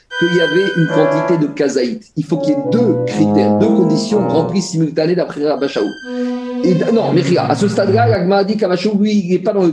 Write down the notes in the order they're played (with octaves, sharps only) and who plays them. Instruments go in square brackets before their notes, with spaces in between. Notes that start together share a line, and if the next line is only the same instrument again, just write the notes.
[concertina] B4 [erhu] G6
[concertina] C#4 D4 E4 [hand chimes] F4 B4 C#5
[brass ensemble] D3 C#4
B2 D4 F4 B4
G#2
G#3 A#3 C4 E4
B1 E2 G2 A#2 E3
[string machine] G6
B3
C5
C#3
A#2
A2